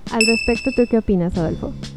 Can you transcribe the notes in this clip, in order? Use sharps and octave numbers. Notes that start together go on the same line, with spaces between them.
E7